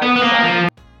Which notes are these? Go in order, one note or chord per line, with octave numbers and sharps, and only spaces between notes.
B3
B3
A#3
F3